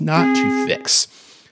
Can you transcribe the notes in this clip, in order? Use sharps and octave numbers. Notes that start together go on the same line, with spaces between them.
C4 G#4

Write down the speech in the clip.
not to fix.